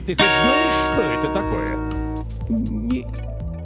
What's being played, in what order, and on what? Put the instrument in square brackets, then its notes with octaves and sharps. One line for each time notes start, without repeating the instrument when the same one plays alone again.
[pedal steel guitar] D#4 F#4 A#4 C#5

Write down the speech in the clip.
Ты хоть знаешь, что это такое?» Не...